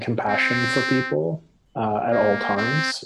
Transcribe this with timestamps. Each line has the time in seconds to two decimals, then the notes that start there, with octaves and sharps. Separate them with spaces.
0.29 C4
2.11 A#3
2.57 C4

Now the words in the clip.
compassion for people uh, at all times